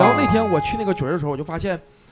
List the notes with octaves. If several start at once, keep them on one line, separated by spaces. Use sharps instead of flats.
G#4 G#5